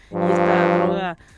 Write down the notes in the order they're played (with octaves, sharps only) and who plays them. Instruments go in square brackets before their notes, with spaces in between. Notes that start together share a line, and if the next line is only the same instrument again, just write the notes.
[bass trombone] G2 [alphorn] F3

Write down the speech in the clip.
y esta droga